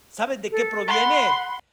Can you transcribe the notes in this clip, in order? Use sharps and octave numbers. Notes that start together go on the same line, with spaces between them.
A4
F#5 B5 C6